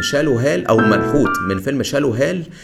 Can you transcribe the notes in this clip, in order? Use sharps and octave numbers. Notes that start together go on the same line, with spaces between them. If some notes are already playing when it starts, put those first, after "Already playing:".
Already playing: F6 A6
B2 A3 E4 E6 G6
D6 F6